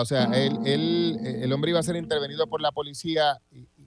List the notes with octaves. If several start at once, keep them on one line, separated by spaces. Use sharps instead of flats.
A#2 G3 A3 E4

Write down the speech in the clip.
O sea, él, él, el hombre iba a ser intervenido por la policía y,